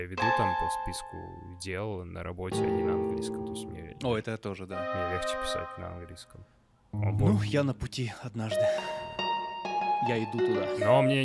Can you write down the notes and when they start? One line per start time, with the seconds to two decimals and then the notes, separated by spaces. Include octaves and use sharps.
0.17 C5 G#5 A5
2.51 A2 D#3 G4 G5 G#5 A#5
4.72 C4 D#5
6.93 G#2
8.51 D#5
8.78 A#5
9.19 A#5
9.65 G#5
9.81 G#5
10.06 A5
10.38 F#4
10.54 D4
10.81 D#5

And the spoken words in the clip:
я веду там по списку дел на работе, они на английском. То есть мне, О, это тоже, да. мне легче писать на английском. Он Ну, будет. я на пути однажды. Я иду туда. Но мне